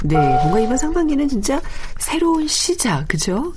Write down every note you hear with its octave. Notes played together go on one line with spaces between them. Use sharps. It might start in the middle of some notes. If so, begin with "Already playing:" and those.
A4 F#5 E6 F6